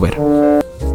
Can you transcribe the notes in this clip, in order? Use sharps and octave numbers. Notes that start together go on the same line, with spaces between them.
D3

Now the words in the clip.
ver.